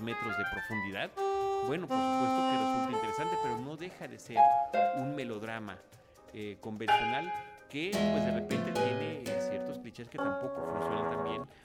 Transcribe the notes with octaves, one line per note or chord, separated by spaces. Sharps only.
G#4
F5
G5
A5
B5
G4
C4
A4
F5 G#5
C5 F5
G#4 G#5 F#6 G6 D7 F7
E2 G#3 F4 F#4 G#4 E5
F3 A3 B3 F4
A2 A#3 G4 B4 D#5 G#5
F#3 B3
C#4
E2